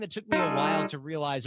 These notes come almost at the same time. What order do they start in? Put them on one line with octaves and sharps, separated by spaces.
D#4 F4 A4 G#4 G3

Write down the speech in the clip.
that took me a while to realize,